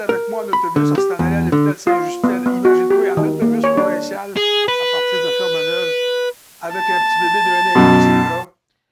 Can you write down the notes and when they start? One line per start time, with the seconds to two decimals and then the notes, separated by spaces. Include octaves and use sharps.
0.09 A#4
0.53 B5
0.76 D3
0.98 G4
1.19 E2
1.52 D3
1.87 F4
2.24 B3
2.46 B3
2.65 F#4
2.90 G4
3.17 D#3
3.42 A#3
3.64 C#5
3.77 D4
4.37 G#4
4.68 B4
6.74 A5
7.75 F#2 B2